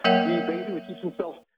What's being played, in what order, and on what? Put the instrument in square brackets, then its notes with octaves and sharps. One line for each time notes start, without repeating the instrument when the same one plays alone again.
[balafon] F#3 A#3 A#4 C#5 E5 F#5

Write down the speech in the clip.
he basically keeps himself